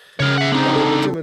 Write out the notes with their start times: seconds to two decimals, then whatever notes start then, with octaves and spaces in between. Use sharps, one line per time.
0.20 C#3 A#4 C#5
0.38 E5 F#5
0.52 D3 C4 D#4
0.76 A4